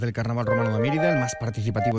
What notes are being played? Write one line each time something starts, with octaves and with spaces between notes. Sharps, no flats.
C5
A#4
A#4 D5
G#5
D#5 G5
D5 F5